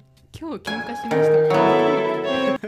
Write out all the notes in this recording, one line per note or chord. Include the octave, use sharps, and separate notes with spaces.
G#5
D#3
F#3 B3 E4 A4
C4 C#5